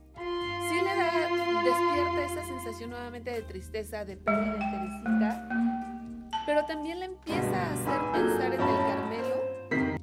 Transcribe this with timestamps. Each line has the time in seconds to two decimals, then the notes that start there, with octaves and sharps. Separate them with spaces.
0.17 F4 C6
4.28 G#3
4.61 G5
5.06 A3
5.50 A#3
6.33 A5
7.28 D2 G2 B2 G3 G#3 D4
7.85 G#2 D4 B4 G#5 E6
8.13 F#3 A#3 F4 G#4 A4 G6
8.58 A1 F#2 C#5 A5 B5
9.18 C5
9.71 C3 D#3 A#4 B6 C7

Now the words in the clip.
Sí le da, despierta esa sensación nuevamente de tristeza, de pérdida en Teresita, pero también le empieza a hacer pensar en el Carmelo